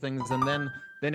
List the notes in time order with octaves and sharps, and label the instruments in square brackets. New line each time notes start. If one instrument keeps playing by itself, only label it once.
[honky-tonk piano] B5
A#5
D6
G6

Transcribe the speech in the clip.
things. And then, then